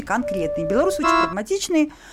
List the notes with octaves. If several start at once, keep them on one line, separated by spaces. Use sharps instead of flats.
D5
E4 F4 C#6 E6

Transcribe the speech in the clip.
конкретные. Белорусы очень прагматичные,